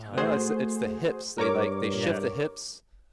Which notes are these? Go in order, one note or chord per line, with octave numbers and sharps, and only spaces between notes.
A3 F#4 G#4 C5
G2 A#4 C#5 D6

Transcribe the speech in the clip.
time. no, it's it's the hips. They like they Yeah. shift the hips,